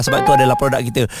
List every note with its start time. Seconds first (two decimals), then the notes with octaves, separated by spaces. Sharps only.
0.07 C5
0.17 G4
0.26 G#5